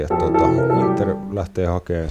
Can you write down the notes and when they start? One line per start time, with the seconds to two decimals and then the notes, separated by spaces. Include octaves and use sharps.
0.10 F2 A4
0.26 E3
0.34 A4
0.42 C3
0.58 E3 A#4
0.70 A4
0.73 G3
0.82 G4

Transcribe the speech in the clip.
että tota, Inter lähtee hakemaan